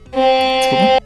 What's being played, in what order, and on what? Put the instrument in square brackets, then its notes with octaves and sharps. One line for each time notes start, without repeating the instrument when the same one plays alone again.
[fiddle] C4